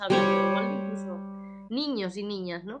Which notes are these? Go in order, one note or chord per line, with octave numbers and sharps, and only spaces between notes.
G3 C5 C#5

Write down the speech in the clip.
hablando? Igual incluso niños y niñas ¿no?